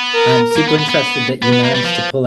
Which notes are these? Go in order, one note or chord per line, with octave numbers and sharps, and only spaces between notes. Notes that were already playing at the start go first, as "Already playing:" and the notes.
Already playing: B3
A#4
A#3
B3
B3
B3
B3 B4
B3
A#3
G3
F3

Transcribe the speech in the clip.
I'm super interested that you managed to pull